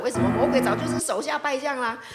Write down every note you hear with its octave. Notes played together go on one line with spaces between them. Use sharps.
A#1 E2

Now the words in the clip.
为什么？魔鬼早就是手下败将啦。